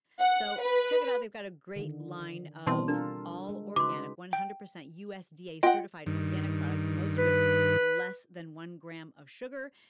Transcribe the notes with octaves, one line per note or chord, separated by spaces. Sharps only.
F#5
B4
D3 D#3
B2 E3 G3 C4 A5 C6
D4 F4 A4 A#4
G#3
C#3 D#4 F#4 B4 C6 D6
G5
F4 D#5 F#5 G5
G2 D#3
B4